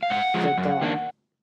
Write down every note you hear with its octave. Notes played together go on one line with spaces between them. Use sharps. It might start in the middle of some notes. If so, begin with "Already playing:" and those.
F5
G#2 F#5
F3 G#3
F#2
D#3 A#3 D4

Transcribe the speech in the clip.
tota,